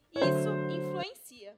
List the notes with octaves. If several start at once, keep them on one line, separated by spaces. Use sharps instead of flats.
C#5
D3 F#3 A3 C5